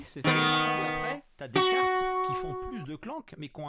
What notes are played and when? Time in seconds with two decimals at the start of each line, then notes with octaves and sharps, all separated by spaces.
0.24 D#3 B3
1.55 F#4